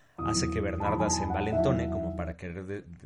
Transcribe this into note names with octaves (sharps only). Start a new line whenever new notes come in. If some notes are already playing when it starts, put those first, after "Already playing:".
E2 D#3 F#3 D#6
A5
E2 D#3 F#3 B5
G#5
A5
F#5
E2 D#3 F#3 E5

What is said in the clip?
hace que Bernarda se envalentone como para querer de,